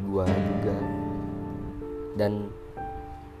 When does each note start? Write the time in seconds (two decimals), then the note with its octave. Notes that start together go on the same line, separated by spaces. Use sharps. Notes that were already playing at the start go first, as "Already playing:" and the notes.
0.26 F2 A2 D3 G3 G#3 C#4